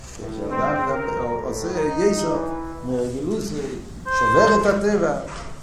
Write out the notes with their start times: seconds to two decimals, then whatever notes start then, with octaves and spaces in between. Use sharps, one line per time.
0.19 A2
0.49 C4
0.88 A#4
1.29 A2
1.73 D#4
2.26 E3
4.06 C5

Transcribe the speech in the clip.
כשאדם עושה יסר מרגילוס, שובר את הטבע,